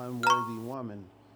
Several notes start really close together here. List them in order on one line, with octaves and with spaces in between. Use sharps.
F6 A#5 C#6